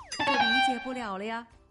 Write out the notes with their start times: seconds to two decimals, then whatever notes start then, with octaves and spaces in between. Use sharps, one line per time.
0.20 A5
0.27 C#5
0.34 G#5
0.41 G5